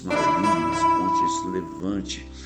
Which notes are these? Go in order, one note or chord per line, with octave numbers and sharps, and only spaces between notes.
D4
E4
E4
E4